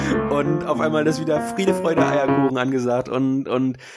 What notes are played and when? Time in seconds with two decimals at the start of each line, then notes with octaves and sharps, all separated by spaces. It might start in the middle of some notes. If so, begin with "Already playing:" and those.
Already playing: C#2
0.14 A3
0.45 F3
0.75 A#2
1.07 C4
1.36 A#3
1.67 F#3
1.97 C#3
2.28 C#3